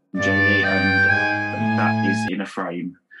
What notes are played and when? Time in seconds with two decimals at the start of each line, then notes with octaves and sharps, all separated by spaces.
0.17 G2 D5
0.63 G2 G5
1.10 G#2 G#5
1.55 A2